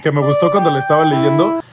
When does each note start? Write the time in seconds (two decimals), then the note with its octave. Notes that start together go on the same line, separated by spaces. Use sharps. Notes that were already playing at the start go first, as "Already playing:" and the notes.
0.22 D5
0.56 G5
1.12 E4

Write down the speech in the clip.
que me gustó cuando la estaba leyendo.